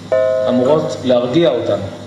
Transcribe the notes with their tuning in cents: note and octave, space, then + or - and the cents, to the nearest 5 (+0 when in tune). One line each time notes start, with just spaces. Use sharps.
C5 +0 D#5 +45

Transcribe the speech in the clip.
אמורות להרגיע אותנו,